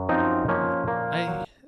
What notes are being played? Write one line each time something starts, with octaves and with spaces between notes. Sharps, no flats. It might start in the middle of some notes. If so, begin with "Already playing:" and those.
Already playing: F#2
F3 C4 D#4
F3 A#3 C#4
A#2 A#3
F#3